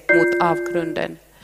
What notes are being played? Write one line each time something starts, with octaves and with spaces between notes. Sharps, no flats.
F4 D5 G6 C7